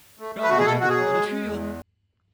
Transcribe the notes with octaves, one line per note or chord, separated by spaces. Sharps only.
A3
A3
B4
B2 F#4
G#4
B2 A4
B2 F#4
G#4
F#3
G#3
G#3
E2
G#3